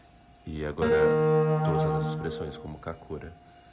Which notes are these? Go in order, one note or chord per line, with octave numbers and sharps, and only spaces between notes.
D#3 A#3